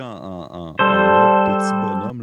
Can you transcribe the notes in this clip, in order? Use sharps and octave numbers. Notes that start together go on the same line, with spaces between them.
G3 A4 C5